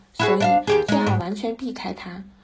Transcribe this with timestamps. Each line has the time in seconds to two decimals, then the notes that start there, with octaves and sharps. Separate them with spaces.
0.19 E4 F#4 G#4
0.40 D4 E5 F5
0.67 D#2 G4 G#4
0.88 G#3 D#4
1.07 G#2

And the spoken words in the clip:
所以最好完全避开它，